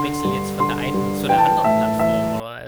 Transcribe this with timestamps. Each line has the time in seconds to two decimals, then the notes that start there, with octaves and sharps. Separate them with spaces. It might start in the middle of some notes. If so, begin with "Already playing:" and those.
Already playing: D3 C6
0.24 G2
0.60 D3 C6
0.94 G2
1.29 E3 G5
1.39 A5
1.48 G5
1.64 A2 E5
1.99 E3 E5